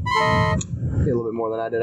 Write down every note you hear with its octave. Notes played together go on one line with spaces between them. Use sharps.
A4 D#5 B5 C6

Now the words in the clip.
a little bit more than I did.